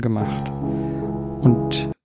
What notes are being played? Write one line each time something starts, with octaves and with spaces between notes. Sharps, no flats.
C#2 G5
C#3 E3 G#3
C#2
C#3 E3 G#3